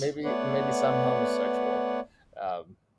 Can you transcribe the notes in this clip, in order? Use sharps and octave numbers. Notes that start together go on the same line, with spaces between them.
A3 B3 B4 C#5 D5 F#5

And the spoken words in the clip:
maybe maybe some homosexual, um,